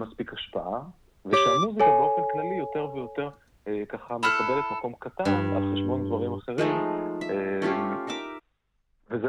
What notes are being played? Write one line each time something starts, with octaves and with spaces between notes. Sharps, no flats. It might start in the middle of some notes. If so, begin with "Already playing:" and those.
G4 C#5 D6
A4 C#5 G#5
E4 A4 F6 F#6
G2
F3 G#3 A3 D#4
E5
A3 C#4 F4 G4
D#4 A#4 E5 D6